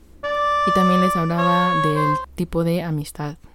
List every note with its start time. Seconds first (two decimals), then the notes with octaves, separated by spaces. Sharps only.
0.24 D5
1.38 C#5
1.96 C5